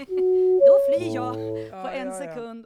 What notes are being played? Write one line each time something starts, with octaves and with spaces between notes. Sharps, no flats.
F#4
C#5
A2